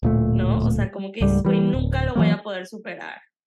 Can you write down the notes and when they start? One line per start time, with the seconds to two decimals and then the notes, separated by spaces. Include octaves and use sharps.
0.03 D1 A#2 A3
1.21 C#2 G#2 G3
1.45 E3 G3
1.74 D1
2.16 E3 F#3 A#3